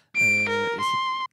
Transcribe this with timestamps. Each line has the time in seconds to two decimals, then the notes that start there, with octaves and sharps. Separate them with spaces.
0.16 D7
0.49 A#4
0.80 C6